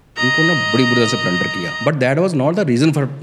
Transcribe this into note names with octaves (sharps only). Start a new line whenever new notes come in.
D#5 A#5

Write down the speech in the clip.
उनको ना बड़ी बुरी तरह से प्लंडर किया। But that was not the reason for